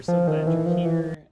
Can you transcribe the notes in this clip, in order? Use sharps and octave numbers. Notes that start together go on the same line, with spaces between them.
F3
D#3
E3
F3
E3